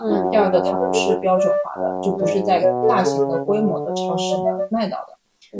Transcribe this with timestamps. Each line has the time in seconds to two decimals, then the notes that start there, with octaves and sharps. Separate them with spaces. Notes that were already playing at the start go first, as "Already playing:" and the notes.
0.08 F#2 E4
0.23 F#4
0.37 G#4
0.50 F#2 C#5
0.65 D5
0.79 B4
0.93 A4
1.07 A4
1.35 D5
1.77 F#2
2.19 G#2 D5
2.61 B2 C#5
2.82 A4
3.03 C#3 A4
3.17 G#4
3.31 B4
3.45 D3
3.87 F#3
4.29 D5
4.44 E5
4.57 D5